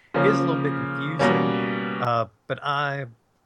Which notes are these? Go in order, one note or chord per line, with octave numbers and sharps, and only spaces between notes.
C#3 F3 A#3 C#4
B2 G3 A#3 C#4